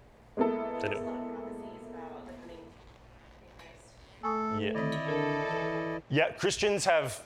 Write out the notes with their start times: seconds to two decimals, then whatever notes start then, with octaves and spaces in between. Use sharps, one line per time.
0.37 G#3 A#3 B3 E4 A4
4.23 A3 A4 G#5 C#6 D#6
4.75 D3 D#3 C4 E4 D5 D#5
5.08 D3 A4 A#4
5.46 E3